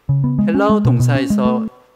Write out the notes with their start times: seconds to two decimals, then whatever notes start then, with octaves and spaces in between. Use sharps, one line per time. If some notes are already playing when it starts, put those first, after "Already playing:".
0.09 C#3
0.24 B3
0.39 G#3
0.55 C#4
0.70 G#3
0.85 B2
1.00 B2
1.15 C#4
1.30 G#3
1.45 A3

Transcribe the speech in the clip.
헬라어 동사에서